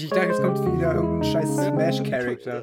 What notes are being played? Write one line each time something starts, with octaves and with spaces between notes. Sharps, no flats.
G#3 C#5
C5
C#3
G4
E2 F#4
F4
G#3
E4
C#3 D#4
D#4
C#3
D4
G#3 C4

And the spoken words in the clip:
Ja. Ich dachte, jetzt kommt wieder irgendein scheiß Smash-Character.